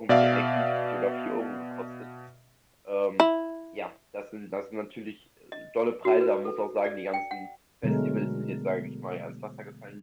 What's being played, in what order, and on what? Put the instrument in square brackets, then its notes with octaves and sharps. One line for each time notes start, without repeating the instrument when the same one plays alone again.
[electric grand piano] B2 D5 E5 F5
[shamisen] E4
[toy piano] D#5
F#4
B4
A4
D5
G5
F#5
[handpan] B2 D3 F#3 G#3 A3 A#4